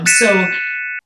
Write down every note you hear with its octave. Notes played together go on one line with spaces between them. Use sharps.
F#6 A6 B6 C#7 D#7 E7